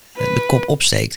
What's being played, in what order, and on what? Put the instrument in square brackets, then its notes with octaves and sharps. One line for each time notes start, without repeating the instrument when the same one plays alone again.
[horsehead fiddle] B4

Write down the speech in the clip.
uh, de kop opsteekt.